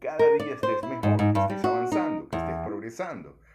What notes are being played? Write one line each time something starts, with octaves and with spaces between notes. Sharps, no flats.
A#4
D5
C5
E4
G#2
G#2
G2
G3
F#4
D#4
E2